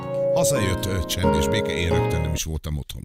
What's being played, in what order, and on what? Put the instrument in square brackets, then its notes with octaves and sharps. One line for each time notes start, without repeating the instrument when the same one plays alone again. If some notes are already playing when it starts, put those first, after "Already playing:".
Already playing: [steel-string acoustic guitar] C3 D#3 F#3 C#4 C#5
A#2 F3 G#3 C4 D#4 C5
C#3 G#3 C#4 A#4
A#2 F#3 C4 D#4 G#4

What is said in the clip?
Hazajött ö, csend és béke, én rögtön nem is voltam otthon.